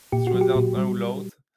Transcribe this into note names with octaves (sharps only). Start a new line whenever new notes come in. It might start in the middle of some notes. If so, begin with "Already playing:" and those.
A#2 G4
F#4
F#3
G4
A#2
G3